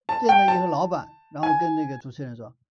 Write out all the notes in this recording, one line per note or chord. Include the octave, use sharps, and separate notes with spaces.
A5
G5
A5
G#5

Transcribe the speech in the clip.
见到一个老板，然后跟那个主持人说